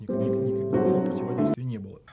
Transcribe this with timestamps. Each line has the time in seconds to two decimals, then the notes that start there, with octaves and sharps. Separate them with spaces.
0.09 A2 G3 C4
0.73 G2 F#3 C4 F#4
1.38 D3 A3 E4